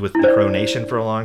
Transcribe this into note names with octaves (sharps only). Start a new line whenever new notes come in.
D4 E4 C5 D5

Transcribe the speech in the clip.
with the Crow Nation for a long